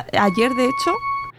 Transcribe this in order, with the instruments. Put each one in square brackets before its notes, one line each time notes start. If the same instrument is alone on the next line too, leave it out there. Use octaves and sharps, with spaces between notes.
[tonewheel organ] C#6